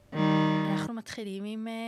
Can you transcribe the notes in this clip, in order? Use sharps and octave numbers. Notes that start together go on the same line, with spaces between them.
D#3 G3